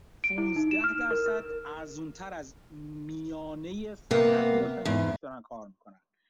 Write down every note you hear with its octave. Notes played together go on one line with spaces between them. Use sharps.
D7
E4
D#4
E7
F6
A#4
A#4
C3 A#3 B3
E2 G#2